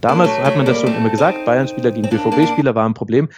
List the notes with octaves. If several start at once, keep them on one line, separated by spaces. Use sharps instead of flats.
A#3 D4
F#3 A3
F#3 A3
G3 A#3
A3 C4
C4 D#4
C4
A#3 D4
A#3 D4
D4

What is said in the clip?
Damals hat man das schon immer gesagt, Bayern-Spieler gegen BVB-Spieler war ein Problem.